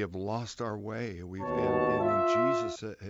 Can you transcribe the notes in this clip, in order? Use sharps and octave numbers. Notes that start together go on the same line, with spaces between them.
D#2 B2 C#5 A5
F4 E5